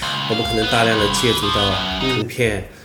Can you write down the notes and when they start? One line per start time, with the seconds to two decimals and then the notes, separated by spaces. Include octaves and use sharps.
0.02 C#2
0.32 F5
0.62 B3
0.75 F2
0.91 C2
1.17 E3
1.43 F3
1.58 B3
1.71 F#2
2.01 D#4